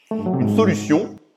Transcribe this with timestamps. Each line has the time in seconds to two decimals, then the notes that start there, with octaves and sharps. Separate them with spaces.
0.11 A3
0.19 G2
0.26 F#3
0.34 C3
0.41 G#2